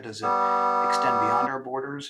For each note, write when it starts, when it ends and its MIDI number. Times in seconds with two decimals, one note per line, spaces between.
0.23 1.46 55
0.23 1.46 59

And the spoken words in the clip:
Does it extend beyond our borders?